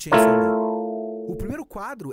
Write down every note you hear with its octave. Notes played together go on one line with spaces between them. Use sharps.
A3 E4 F4 A#4 C#5